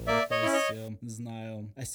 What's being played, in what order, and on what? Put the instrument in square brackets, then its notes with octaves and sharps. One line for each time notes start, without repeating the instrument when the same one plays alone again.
[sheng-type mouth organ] A#3 D5 E5
C#5 D#5
C#4 E4
C#5 D#5